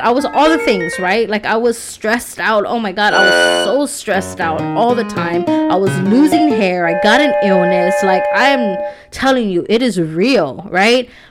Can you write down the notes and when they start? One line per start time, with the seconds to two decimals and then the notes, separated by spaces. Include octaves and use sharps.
0.19 D4
0.33 A5
0.45 A#4
0.60 C#7
0.81 A#6
0.93 C5
3.11 F2 F#6
4.14 F#2
4.41 F#2
4.59 D#3
4.89 G#3
5.16 F3
5.34 F4
5.47 D#4
5.86 C#3
6.05 F#3
6.32 F5
6.50 A4
6.83 G#4 C5 D5 G#5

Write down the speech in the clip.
I was all the things, right? Like I was stressed out. Oh my God, I was so stressed out all the time. I was losing hair. I got an illness. Like I'm telling you, it is real, right?